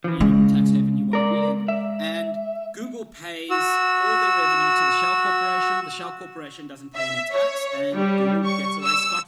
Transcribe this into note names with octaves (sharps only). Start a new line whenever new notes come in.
E3 F3
C#3 G#3
A#4 D5
E5
F#4 E6
E5
C#5
G3
C#6
E6